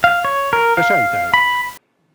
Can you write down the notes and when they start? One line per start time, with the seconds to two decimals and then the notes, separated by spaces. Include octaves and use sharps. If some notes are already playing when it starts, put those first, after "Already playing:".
0.04 F5
0.25 C#5
0.53 A#4
0.77 F5
1.34 B5